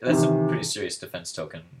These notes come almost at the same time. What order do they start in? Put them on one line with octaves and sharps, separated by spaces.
E3 D#3 C3